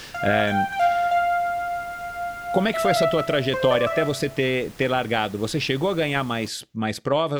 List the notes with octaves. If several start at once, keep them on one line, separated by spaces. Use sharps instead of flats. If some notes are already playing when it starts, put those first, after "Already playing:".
F5
G5
G5
F5
F5
E5
F5
E5
C5
D5
E5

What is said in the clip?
É, Como é que foi essa tua trajetória até você ter, ter largado? Você chegou a ganhar mais, mais provas?